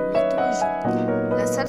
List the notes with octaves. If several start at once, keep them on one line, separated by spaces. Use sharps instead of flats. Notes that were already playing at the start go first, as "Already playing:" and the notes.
Already playing: D#3 F#3 C#4 B4 D#5
C#5 E5
D#5 F#5
E5 G#5
A#2 F#3 B3 D#4 D#5 F#5
A#4 C#5
B4 D#5